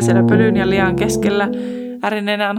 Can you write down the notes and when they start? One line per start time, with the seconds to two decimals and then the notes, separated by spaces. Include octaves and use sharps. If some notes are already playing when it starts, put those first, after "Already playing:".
Already playing: A#2
0.09 A#3
0.32 F#3
0.55 C#2
0.77 C#2
1.00 A3
1.23 G#3
1.46 B3